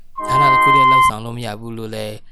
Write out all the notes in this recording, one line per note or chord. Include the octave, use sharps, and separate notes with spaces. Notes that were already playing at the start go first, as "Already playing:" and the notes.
G#3 D#4 F#4 C6